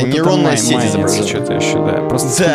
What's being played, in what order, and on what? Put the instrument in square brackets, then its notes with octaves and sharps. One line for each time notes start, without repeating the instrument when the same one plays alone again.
[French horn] D3 [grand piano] D#4
[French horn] D#3
[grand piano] F4
G#3
D4
[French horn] D#3 [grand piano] F4
[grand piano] F4
G#4
G4
F4
G4
G#4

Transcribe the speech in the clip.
знаю, нейронная май- сеть изображена. что-то еще, да. Просто да,